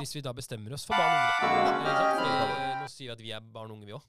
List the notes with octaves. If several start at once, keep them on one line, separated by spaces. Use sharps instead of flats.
F5 F#5 A5 B5 D6
F2 D3 G#3 A#3 F#4 E6
C#3 C#4
C#4 G4 D#5 F6
C4 B5 F6
G5